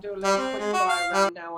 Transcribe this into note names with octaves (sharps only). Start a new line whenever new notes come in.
G3
C4
G#3
F#4
F5
G3